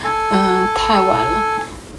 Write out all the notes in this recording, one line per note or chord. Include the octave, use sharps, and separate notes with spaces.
A4 G#5